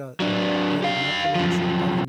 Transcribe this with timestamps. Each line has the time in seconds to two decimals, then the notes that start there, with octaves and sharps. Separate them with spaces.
0.20 F#3 D4
0.82 G4 F5
1.35 F#2 F3